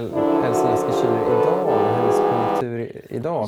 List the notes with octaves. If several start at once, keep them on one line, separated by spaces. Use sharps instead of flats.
F#2 D3 F3 D4 E4
E4 F#4
F4 G4
A4 B4
G#2 E3 G3 B3 G4 A4
F#4 G#4